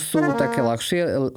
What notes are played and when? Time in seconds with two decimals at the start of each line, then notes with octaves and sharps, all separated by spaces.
0.15 D#4
0.21 F4
0.27 C#4
0.33 A#3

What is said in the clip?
sú také ľahšie